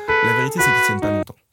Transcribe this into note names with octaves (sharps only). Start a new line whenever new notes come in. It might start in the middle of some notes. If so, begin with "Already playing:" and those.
Already playing: G#4
A4 B4
F#4 B4
D#4